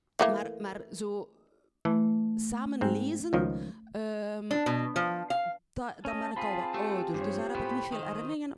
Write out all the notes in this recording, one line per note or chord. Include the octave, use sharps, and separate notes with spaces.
E3 A3 A#3
E3 A3
G#2 C4
C#2 D#3 F3
D4
B2
F3
F5
C#4 D#5 A5
C4 F4 G#4 B5
A3 G4
G2 G4 C5 C#5
A2 B3 C5 B5
D#3 C5 D#5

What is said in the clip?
maar, maar zo samen lezen, um, dan ben ik al wat ouder. Dus daar heb ik niet veel herinneringen.